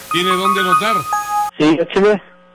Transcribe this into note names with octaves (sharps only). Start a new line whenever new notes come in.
D#6
C#6
D#6
F#6
D#6
G#5